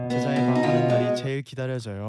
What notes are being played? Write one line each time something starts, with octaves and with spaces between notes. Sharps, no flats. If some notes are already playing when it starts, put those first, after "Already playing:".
Already playing: B2
B3
B2
D#4
B2 F4
G#3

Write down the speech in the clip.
제자의 방 하는 날이 제일 기다려져요.